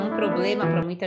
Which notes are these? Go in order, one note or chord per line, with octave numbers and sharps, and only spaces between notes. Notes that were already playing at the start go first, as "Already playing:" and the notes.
Already playing: A3 D4
E4
D4
B3
E3